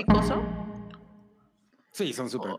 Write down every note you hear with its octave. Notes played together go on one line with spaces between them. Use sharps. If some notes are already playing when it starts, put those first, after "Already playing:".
A#1 G#3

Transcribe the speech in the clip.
cricoso? Sí, son súper Oh.